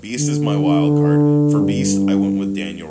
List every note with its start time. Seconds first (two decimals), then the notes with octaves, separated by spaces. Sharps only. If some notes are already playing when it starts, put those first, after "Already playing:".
0.18 D3
0.65 D3
1.61 G2